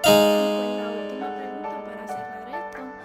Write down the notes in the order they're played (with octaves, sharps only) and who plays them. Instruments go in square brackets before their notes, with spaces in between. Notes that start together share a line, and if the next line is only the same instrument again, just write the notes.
[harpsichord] G#3 D#4 F5